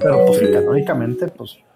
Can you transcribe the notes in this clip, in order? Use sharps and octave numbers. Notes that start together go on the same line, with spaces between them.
C#5
F#3 B4
D#4
F#4 G#4
F#3
F#3
D#4
F#4